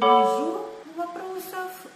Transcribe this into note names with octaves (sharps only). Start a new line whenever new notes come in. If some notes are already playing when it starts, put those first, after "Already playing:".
A4 C#5 F#5 B5 D6